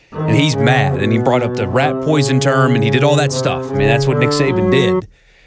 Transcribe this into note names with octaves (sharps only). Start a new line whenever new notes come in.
D#3
C#3
B2
C3
C#3
C3
C#3
D3
F#3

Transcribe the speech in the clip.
and he's mad. And he brought up the rat poison term and he did all that stuff. I mean, that's what Nick Saban did